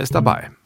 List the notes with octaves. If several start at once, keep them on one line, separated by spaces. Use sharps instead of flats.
A#2 C#3 A3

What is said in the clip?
ist dabei.